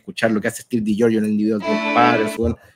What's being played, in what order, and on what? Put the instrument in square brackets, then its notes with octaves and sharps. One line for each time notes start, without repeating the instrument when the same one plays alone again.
[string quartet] A3 E4 [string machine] D4 A4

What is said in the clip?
escuchar lo que hace Steve DiGiorgio en el Individual Top Patterns, bueno,